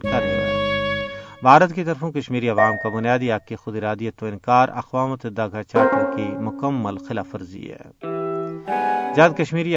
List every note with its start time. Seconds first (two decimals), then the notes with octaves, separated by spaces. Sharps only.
0.03 G1 G#2 C#5
2.58 E5
5.76 C4 A#4 C5
5.92 C#4
8.03 E3 G4 E5
8.68 G#2 G3 B3 F#5 G#5
9.05 C#4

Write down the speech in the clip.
کر رہے ہے بھارت کی طرفوں کشمیری عوام کا بنیادی حق کی خود ارادیت و انکار اقوام متحدہ کا چارٹر کی مکمل خلاف ورزی ہے۔ جب کشمیری